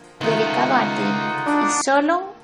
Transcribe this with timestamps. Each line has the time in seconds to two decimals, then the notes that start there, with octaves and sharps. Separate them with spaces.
0.21 C#2 D#3 A3 D#4 F4 F#5
1.45 D4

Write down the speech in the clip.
dedicado a ti y solo